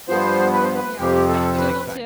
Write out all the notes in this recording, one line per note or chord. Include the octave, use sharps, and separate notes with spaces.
G2 F3 B3 C5
B4
C5
B4
F2 C3 F3 C4 G4
A4
B4